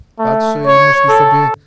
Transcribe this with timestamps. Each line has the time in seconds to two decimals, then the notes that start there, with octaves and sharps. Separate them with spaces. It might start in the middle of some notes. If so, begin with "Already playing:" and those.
0.19 A3
0.67 C#5
1.09 A4